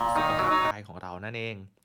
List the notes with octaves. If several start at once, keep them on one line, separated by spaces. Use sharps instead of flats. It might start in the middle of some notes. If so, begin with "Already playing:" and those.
Already playing: A#2
D#3 D#4
F#3
D#4